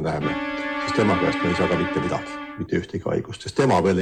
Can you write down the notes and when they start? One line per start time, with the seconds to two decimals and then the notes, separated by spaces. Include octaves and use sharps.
0.23 C#4 D4